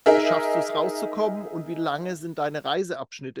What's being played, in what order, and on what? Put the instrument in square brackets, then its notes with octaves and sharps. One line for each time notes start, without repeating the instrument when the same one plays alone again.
[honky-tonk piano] D#4 G#4 A#4 E5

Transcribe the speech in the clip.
schaffst du es rauszukommen und wie lange sind deine Reiseabschnitte?